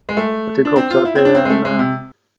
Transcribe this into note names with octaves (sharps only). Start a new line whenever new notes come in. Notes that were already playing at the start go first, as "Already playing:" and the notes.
G#3
A3
D4
C4
F4
E4
C4
D4
C4
G#3
A3
G#3
C3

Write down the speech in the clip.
jag tycker också att det är en, eh,